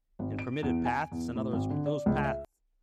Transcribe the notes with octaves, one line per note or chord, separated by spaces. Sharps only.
G#1
D7
E2
G#5
E2
A2
G#1
D3
D5
C#2
E5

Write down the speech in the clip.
in permitted paths, in other words, those paths